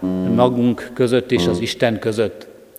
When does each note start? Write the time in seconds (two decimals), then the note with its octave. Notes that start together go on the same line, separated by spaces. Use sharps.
0.02 F#2
1.36 F2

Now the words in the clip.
magunk között és az Isten között,